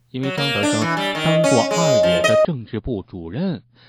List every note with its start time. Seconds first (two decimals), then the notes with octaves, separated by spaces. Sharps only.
0.23 F#3
0.37 A#3
0.63 D4
0.82 E3
0.97 G3
1.15 D#3
1.44 C#4
1.71 G#3
2.03 F3
2.24 D#5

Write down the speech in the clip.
因为张德生当过二野的政治部主任，